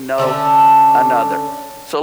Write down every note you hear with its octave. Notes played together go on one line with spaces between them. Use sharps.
D3 A3 C#4 D4